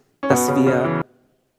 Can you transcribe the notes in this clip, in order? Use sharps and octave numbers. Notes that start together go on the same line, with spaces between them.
C#4
B2 B3
C#3
C#3
E3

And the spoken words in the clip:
dass wir